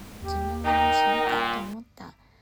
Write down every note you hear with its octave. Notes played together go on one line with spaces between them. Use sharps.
D#2 G4
D#4 A#4 G5
D#1 A#2